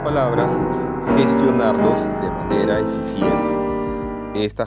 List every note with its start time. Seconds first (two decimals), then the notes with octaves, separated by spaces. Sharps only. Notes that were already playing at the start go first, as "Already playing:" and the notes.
Already playing: F#1 F2 C#3
0.35 F1 E2 C3 D#3 F#3
1.07 C2 A#2 G3 A#3 C#4
1.79 F#2 D#3 G#3
2.50 E3 A3 C4
3.21 D#3 G3 A#3 D4 G4